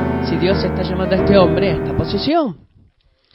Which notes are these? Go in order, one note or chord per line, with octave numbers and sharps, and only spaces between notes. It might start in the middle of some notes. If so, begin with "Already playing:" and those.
Already playing: E2 C3 F#3 A3 F#5
D#2 D#3 A3
D#5
E1 E2 C3 D#3 G3 E5
D#5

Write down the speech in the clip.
si Dios está llamando a este hombre a esta posición.